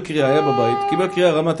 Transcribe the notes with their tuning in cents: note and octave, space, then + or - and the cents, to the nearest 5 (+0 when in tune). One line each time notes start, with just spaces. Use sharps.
G4 +40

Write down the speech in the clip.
קריאה, היה בבית, קיבל קריאה רמת